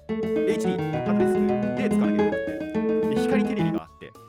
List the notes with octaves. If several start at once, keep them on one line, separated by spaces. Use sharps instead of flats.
A3
A3
D#4
A3
F#3
D#3
B2
G#3
F#4
G#3
B2
B3
G#3
G#3
D#4
G#4
C#5
D#4
D#4
A3
D#4
A3
B3
G#3
G#3
E3